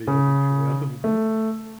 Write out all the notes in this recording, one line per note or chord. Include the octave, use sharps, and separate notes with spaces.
C#3
A3